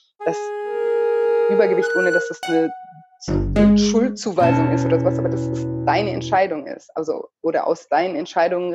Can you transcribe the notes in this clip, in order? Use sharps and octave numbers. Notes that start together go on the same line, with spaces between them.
G#4
A#4
F#6
F#5
G1
G#3
E2 B2 E3 C#4 A5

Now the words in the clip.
das Übergewicht, ohne dass das eine Schuldzuweisung ist oder sowas, aber dass es deine Entscheidung ist, also oder aus deinen Entscheidungen